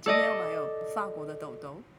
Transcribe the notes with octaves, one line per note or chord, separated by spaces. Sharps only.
A4 D5 D#5